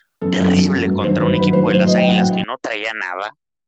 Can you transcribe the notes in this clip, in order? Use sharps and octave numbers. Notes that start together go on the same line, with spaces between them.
F#2 A4
F#3
F#2
F#3
G2
D#3 F#3 C5
G2 B4
D#3 F#3 B4
A2 C5
F#3 C5
A2 D#5
F#3 G5
F#5
A2